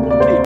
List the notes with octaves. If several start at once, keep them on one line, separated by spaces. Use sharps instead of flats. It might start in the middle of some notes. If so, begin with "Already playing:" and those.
Already playing: D2 C3 A#3 D5
D5
C5